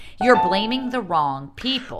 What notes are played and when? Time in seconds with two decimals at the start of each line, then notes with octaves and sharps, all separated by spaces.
0.21 F#5
0.35 A5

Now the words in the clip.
you're blaming the wrong people.